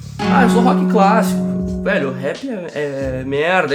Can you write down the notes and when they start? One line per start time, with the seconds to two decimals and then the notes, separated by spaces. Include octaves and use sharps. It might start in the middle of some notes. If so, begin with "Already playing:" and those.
0.19 F#3 G#3 G#4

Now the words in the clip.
Ah, eu sou rock clássico. Velho, rap é, é merda.